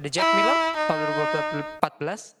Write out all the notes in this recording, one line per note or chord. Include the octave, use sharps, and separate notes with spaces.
E4
D#4